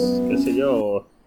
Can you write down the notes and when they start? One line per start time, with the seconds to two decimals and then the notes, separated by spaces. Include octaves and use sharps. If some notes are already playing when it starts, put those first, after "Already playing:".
Already playing: F#2 B3
0.31 C#4